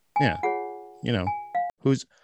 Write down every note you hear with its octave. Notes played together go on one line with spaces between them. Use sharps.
G#5
F4 G#4 C#5 F#5
G#5
F5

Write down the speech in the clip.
yeah you know who's